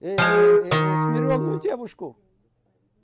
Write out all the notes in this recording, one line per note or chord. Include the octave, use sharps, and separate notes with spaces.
F3 G#3
D#3